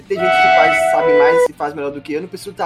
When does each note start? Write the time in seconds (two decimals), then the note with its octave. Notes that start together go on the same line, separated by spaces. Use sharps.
0.19 E5 F#5
0.99 B4